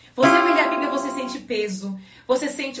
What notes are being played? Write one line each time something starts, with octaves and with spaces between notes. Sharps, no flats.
C#4 E4 F4 G4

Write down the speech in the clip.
Você vai ler a Bíblia, você sente peso, você sente.